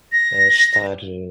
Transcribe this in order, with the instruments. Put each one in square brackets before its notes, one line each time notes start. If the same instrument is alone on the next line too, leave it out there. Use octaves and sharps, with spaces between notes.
[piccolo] A#6